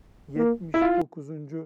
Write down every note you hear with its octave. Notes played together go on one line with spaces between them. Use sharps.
A#3
E4
F4